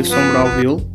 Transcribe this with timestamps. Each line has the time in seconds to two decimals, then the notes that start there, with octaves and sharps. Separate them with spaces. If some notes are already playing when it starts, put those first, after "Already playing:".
Already playing: F3
0.11 B3
0.44 B3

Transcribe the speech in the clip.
assombra o Bill,